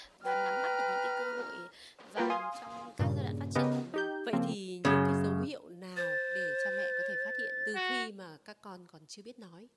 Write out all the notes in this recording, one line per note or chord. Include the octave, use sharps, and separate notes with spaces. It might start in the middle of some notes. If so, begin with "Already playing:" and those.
B4 G5 A#5 F6
A#3 F4 F#4 A#4 B4 G5
F5 G#5 C6 D#6
G2 A#2 C#3
C#3 B3 G4 A#4 D#5
D#4 G4 G6
C#3 F3 A#3 C4
F#2 C#3
C5 A6
F#4